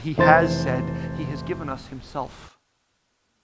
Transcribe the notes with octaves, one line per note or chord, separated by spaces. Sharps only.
F1 E3 C5 A6